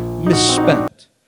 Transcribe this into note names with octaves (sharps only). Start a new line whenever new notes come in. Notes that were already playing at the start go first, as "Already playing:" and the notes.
Already playing: A#1 A#2
D#4
A#1 A#2 F#4
C4
D#4
D4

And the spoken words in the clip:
misspent.